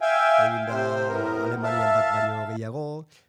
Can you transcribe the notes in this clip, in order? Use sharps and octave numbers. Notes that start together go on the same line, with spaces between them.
E5 F5 G5 G#5
C3 C5
A2 B3 A#4
E5 F5 A5